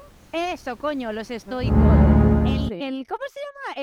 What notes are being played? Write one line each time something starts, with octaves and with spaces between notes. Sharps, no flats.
A1 D2 F3 G#3